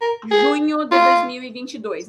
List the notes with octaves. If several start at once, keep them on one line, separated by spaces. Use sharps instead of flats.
A#4
G#4
F4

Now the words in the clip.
junho de 2022.